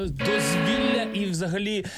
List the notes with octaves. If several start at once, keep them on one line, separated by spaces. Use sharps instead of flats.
A3 B3 C#4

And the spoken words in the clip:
дозвілля і, взагалі,